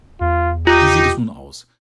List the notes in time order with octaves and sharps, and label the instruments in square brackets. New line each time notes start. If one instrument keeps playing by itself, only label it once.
[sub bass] E2 [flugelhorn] F4
[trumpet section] D#4 [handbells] F4 [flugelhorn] G4